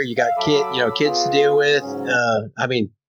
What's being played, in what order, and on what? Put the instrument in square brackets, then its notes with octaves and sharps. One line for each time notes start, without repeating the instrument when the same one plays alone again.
[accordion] E5 F5
F#3 A4 B5 D6 E6
B3 F4 G#4
G#2 C#3 F#3 C#4